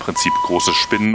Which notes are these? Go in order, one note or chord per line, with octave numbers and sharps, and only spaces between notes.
B5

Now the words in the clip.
Prinzip große Spinnen